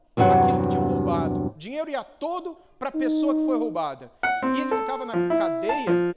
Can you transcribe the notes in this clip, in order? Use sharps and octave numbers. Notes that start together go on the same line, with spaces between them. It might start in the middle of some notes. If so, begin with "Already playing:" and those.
E2 G2 C3 F#3 F#5
D#4
F#5
C4
A4
F3
E4
A5
F3